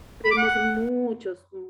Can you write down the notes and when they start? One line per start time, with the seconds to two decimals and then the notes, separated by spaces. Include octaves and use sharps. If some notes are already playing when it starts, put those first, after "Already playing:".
0.25 B5
0.31 D6
0.37 F#5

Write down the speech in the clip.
vemos muchos,